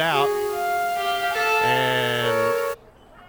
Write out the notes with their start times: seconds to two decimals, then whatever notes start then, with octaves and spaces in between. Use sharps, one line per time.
0.11 F#4 G#4
0.52 F5
0.97 G4
1.33 A4 A5
1.83 A4
2.21 A#4 C#5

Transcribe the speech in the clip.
out. And